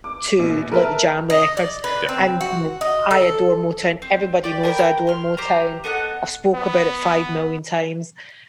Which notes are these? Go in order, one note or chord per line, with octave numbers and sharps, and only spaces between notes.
D6
A#1 B2
A#4 B4 E5 A5
D#5
D5
B4
C4
F#4
D#5
A4
C4
G4 D5
A#4 G5 A5 B5
C6 F6
G4 C5 A#5
B3 A4 D#5 F#5
B3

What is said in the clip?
to like the Jam records. Definitely. And you know, I adore Motown. Everybody knows I adore Motown. I've spoke about it five million times.